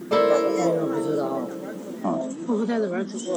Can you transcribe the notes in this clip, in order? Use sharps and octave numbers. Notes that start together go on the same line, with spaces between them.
E4 A4 A#4 C5 D5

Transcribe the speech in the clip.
我不知道。啊，我不在这边住。